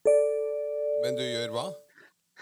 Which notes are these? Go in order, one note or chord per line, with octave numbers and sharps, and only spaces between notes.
A4 D5